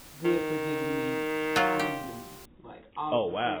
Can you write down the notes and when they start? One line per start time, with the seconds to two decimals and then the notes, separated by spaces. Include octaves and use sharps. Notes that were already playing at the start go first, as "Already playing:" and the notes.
0.24 D#3
1.56 F#3 F4
1.79 G4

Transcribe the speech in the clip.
good for giving me freedom, like all Oh, the wow.